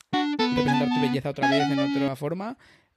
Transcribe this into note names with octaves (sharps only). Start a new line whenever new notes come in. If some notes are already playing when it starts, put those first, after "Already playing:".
D4 F#4
B3 A4
B4
G#5
A5
A5
C#4 G#5
E5
F#5
D5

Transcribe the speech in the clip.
representar tu belleza otra vez en otra forma.